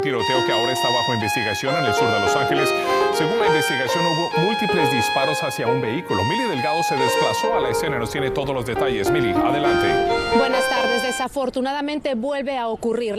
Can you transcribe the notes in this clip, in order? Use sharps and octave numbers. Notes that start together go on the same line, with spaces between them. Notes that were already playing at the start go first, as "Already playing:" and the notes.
Already playing: G4
A#5
F4
A#5
A#5
G#5
C5 F5
G#4
A#4
G#4
F4
G4 D#5
G4 C5
G#4
A#4
G#4
A#4 G5
C5 A#5
A#4 G#5
G#4
A#4
C5
A#4
A#5
G#5
A#4 A#5
C5
A#4
C5
A#4
G#4
A#4
G#4
G4
G4
F4
D#4
F4 G5
G4
A#4 F5
A#4
C5 G5
C5